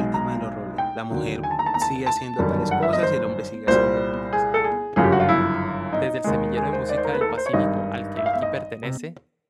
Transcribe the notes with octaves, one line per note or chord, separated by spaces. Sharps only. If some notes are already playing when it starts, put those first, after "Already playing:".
Already playing: B1 B2 G#3
A#5
G5
D#2 D3 F#3
G#5
A5
A#5
A5
A#5
A5
A5
G1 F#2 D#3 G3
F#5
E5
D#5
C5
C2 A#2 G3 C5
G#4
A4
G#4
G1 F#2 C#3 F3 G#4
G4
F#4
F4
E4
D#4
D#2 D#3 G#3
G#4
C5
D5
C5
A#4
B4
A4
A#4
C5
C#5
G#1 G2 D#3 G3 D#5
E5
F5
E5
D#5
C3